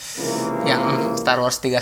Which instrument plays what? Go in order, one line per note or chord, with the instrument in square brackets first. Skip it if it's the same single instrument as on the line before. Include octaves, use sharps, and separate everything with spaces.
[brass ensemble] C#2 C3 D#3 E3 A#3